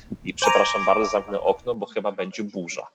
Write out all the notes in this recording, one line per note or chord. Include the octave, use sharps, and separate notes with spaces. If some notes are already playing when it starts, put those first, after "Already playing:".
C5 G#5 A#5 D6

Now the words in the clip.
I przepraszam bardzo, zamknę okno, bo chyba będzie burza.